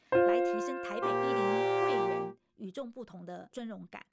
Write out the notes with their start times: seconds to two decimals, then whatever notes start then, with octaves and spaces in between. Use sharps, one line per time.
0.12 F4 C5
1.02 A#2 G4